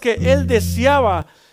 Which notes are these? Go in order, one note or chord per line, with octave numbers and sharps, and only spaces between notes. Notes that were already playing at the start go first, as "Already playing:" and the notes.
F2 D3 F3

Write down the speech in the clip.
que él deseaba